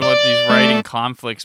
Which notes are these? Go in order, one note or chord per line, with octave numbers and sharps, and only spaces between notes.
D5
A3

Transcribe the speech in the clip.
know what these writing conflicts,